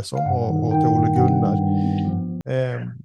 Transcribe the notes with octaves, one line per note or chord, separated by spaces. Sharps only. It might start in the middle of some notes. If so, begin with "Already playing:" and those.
F5
G2 F#5
D#3
D#3 G5
G2
G2 F#5
G2
G2
B3
F3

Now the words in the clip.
det som, og, og, til Ole Gunnar. Eh,